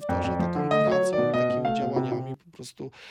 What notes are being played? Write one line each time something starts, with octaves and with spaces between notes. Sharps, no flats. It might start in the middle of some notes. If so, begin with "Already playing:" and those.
Already playing: D5
F2
F2
F3
D3
A3 D#5
F#3
C#5
F#3
D5
B2
B2 D#5
B2
A3 F5
B2
C3
C3